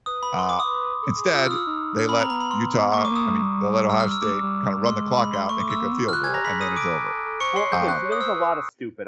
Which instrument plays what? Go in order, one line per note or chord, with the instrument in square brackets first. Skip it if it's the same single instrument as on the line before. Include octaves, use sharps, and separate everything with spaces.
[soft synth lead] B4 [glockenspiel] D#6
[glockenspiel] B5
C6
D6
D#6
[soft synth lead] A4
G#4
[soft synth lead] F4 [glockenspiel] E6
[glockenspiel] F6
D#6
E6
[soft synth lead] D#4
[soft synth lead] D4 [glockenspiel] F6
[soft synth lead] C#4 [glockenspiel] B5
[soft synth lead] C4 [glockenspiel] A#5
[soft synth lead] B3 [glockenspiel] A#5
[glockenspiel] B5
C6
[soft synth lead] A#3 [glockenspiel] C#6
[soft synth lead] A3 [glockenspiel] D6
[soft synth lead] A#3 [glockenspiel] D#6
[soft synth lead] A3
G3
[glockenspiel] E6
F6
E6
[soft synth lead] A3 [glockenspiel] D6
[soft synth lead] G3
G3
G3
[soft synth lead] G#3 [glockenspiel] C6
[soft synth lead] G#3 [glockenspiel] B5
[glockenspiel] C6
[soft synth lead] A3 [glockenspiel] C#6
[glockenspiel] D6
E6
[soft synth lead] A#3
B3
E4
[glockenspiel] F6
[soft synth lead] F4 [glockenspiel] F#6
[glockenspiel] G#5 G#6
[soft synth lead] G4
[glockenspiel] A#5 A#6
[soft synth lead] G#4 [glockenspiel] B5 B6
[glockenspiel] D#6 D#7
[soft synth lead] A4 [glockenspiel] D6 D7
[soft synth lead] A4
A4
[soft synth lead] C5 [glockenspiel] C#6 C#7
[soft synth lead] C#5 [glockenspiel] C6 C7
[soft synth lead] C5 [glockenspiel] G6
[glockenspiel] F#6
[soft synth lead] C#5
[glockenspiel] D#6
[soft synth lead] C5 [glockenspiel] E6
[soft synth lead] B4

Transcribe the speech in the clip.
Uh, instead, they let Utah, I mean, they let Ohio State kind of run the clock out and kick a field goal, and then it's over. Well, okay, Um, so there was a lot of stupid.